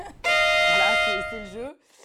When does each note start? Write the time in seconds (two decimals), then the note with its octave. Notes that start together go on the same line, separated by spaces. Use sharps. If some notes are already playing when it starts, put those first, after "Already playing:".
0.24 D#5 F5